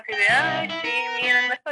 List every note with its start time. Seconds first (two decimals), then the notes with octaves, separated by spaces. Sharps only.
0.13 G5
0.29 C2
0.70 E4
0.84 A#4
1.23 B3